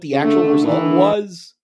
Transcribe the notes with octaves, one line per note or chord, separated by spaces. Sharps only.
C#3
D3 A3
D3
D#3 E3
D3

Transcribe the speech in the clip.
the actual result was.